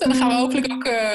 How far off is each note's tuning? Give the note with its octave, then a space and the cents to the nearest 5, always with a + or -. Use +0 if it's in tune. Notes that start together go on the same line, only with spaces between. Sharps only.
C4 -30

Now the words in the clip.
En dat gaan we hopelijk ook